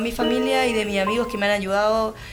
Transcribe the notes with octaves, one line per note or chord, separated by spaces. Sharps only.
D#4 A4 F#7
C6